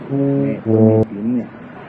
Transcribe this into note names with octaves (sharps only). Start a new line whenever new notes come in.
C#3
A2